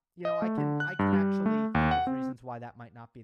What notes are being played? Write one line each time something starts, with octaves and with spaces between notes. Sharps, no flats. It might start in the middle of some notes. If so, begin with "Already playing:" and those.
D#5
A3
D3
F#6
G2
G3
A3
D#2
F#5
C4